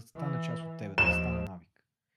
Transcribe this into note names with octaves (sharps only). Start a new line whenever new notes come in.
E3
D#2 F3 E7